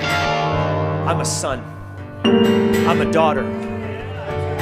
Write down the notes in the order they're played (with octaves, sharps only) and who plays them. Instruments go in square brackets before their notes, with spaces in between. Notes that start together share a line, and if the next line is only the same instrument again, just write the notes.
[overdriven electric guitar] D#2 F5
[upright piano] A2 G3 A#3 F7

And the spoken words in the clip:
I'm a son, I'm a daughter,